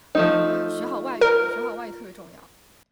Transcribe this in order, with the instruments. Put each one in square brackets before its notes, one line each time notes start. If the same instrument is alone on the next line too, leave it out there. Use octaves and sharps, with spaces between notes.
[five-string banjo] F3 A3 D#4
[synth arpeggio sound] A#4